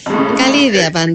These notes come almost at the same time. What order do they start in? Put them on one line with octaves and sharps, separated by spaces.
F2 G#3 A2 C#3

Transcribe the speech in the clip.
Είναι καλή ιδέα πάντως.